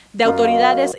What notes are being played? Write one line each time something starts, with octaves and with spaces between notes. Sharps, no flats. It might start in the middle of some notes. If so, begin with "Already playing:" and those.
F#2 D#4 F4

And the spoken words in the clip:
de autoridades